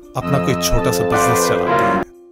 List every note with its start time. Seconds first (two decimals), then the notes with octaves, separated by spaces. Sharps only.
0.21 F2 D#5 E6
0.76 F2 A5
1.11 F4 B4 C5 D5 F#5
1.67 C#3 F#3 G3 A#3 E4 F4